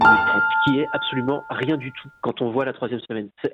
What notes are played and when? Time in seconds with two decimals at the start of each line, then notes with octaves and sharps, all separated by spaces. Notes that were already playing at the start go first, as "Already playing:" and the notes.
0.01 A5 F6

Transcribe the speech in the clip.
minute trente, qui est absolument rien du tout quand on voit la troisième semaine.